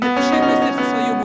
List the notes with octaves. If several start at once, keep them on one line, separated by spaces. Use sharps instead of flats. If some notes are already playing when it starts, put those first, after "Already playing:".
B3
C#4
D#4
C#4
D#4
C#4
B3